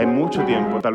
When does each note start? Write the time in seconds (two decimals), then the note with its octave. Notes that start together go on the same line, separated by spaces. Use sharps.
0.02 C#4 F#4 G#4 C5
0.23 G#4
0.35 G3 F#4 F#5 G5 B5
0.51 C4 F4 G#4 A#5
0.63 G#3 E5